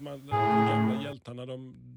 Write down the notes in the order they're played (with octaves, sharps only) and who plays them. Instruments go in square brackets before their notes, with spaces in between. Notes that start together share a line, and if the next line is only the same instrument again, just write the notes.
[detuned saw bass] A2 [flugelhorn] G#4